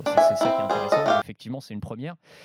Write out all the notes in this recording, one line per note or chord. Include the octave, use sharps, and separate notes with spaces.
D4
E5 G#5
C4 D#4 E4
G3 G#4 C5
A4 D#5
A3 G4 F5